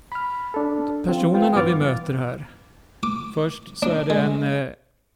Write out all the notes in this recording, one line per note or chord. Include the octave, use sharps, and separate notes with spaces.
B5 F6
D4 A4
F3 C4 F4
B3 F4 G5
G2 E3 B3 D6 F6 A6
D6
D4
G#3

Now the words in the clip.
Personerna vi möter här. Först så är det en eh,